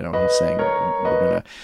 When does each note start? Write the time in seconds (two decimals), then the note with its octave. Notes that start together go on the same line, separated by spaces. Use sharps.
0.13 B4 D#5
0.59 A#4 C#5
1.05 B4 D#5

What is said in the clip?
know, he's saying we're going to